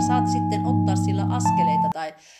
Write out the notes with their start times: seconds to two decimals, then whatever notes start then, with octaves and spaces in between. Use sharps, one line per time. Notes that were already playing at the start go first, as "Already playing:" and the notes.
Already playing: G#2 F3 A#3 D#4 G#5
0.65 G#2 F3 A#3 D#4
1.45 C#3 F3 A3 A5